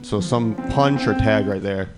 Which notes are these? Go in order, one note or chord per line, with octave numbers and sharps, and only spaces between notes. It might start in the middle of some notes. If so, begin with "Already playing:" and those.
Already playing: B3
F3
C4
C4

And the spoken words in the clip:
So some punch or tag right there.